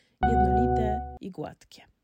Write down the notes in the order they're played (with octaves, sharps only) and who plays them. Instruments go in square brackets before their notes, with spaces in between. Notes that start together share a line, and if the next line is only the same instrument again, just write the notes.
[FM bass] C#2 [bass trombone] B2 [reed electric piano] F#5